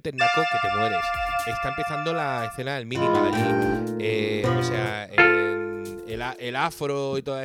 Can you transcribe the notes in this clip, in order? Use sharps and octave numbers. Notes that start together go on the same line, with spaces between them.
F5 D6 A6 E7
E3 G#3 F4
B3 D#4
G2 A#2 A3 G5
G2
F#2 B2 F3 B4 C5
F4 A4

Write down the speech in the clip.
ternaco que te mueres. Está empezando la escena del minimal allí. Eh, o sea, en el, el afro y todas